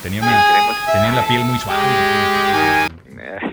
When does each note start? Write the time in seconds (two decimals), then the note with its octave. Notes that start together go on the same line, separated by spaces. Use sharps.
0.22 G#4 G#5
0.88 E5
1.13 A4
1.70 G#3 G4
2.53 D#3 G#5